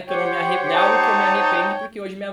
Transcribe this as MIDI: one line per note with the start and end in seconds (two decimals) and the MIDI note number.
0.09 1.74 67
0.09 1.74 72
0.09 1.85 73
0.09 1.74 78
0.09 1.85 79
0.73 1.74 63
0.73 1.75 81